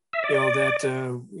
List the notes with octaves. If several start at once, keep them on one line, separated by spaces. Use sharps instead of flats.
E5
D5
D5